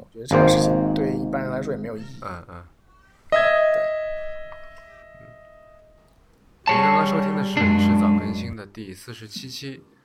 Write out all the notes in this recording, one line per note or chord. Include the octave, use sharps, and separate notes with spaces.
G#1 G#2 A#3 C5
D#5 E5 G#6
G3 G#4 C#5 A5
F#2 G#3 D4